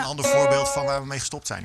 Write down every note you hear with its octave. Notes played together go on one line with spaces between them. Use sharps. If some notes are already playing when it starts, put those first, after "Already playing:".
C#4 C#5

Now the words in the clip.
een ander voorbeeld van waar we mee gestopt zijn.